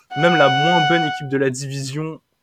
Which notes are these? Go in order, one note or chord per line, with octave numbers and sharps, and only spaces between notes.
F#5